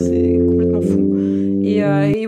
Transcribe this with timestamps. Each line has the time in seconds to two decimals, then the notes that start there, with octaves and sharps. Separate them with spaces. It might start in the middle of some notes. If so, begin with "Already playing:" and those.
Already playing: F2
0.82 G2
1.83 D3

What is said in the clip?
c'est complètement fou. Et, euh, et